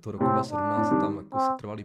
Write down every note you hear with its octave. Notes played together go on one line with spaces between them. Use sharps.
A2 C3 C4
D4
A2
D#3 G3
C4